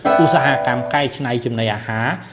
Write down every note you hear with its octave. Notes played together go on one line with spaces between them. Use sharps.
B3 D5 E5 F#5 G5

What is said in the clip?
ឧស្សាហកម្មកែច្នៃចំណីអាហារ